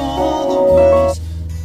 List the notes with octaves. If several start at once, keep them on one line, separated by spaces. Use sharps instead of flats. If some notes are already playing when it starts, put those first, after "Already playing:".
Already playing: A#3 D#4 A#5
F#3 C#4 E4 F#5
F#3 B3 D#4
A#3 E4 E5
C#5